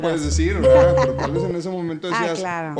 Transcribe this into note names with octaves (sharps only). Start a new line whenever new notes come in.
D#2
C#3 C5
C#3
A#4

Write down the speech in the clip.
puedes decir, ¿verdad? Pero tal vez en ese momento Ah, decías, claro.